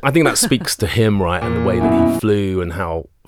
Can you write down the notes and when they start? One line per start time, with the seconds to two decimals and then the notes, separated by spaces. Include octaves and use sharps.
1.42 A#2
1.81 F#2 B2 E4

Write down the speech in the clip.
I think that speaks to him, right, and the way that he flew and how